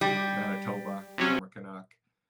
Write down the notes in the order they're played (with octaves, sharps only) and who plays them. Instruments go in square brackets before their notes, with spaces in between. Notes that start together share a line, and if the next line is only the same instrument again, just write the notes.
[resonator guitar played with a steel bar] G3
[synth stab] C3 F#3 C#4